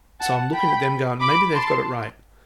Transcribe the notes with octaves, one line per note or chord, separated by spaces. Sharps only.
F#5 A5
G5 B5
B5 D6
A5 C6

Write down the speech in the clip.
So I'm looking at them going, maybe they've got it right.